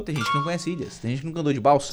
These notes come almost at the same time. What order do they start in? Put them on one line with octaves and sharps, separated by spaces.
D6 F6 C#6